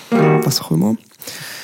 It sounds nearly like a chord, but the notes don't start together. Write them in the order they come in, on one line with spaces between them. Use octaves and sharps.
A#3 G3 D#3 F#4